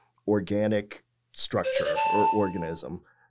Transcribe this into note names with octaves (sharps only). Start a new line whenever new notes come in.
C5
C#5
D5
A5